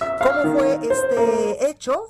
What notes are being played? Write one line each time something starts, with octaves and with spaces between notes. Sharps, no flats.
E5
F5
D#3
C5
A#3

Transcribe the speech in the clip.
¿Cómo fue este hecho?